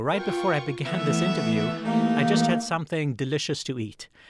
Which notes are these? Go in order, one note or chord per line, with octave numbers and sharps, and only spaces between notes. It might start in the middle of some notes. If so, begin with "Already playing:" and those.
B2 F4 A#4 G5 C#6
E3 A3 B3 E5
A#3 D#4 G4